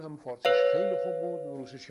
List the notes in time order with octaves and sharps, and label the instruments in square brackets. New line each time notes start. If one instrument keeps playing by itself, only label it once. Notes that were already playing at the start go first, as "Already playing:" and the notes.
[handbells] B4 C#5 F5